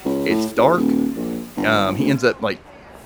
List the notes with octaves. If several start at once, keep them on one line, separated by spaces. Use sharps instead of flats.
C#2
A2
F#1
D#1
A#1
G1
D2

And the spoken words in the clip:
It's dark. Um, he ends up like